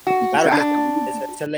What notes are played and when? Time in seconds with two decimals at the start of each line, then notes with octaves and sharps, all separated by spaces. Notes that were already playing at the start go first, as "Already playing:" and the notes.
0.07 F#4
0.52 D4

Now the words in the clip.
esa, esa,